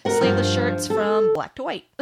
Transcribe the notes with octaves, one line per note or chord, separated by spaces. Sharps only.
A#4 F#5
G2 F3
A4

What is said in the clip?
sleeveless shirts from black to white.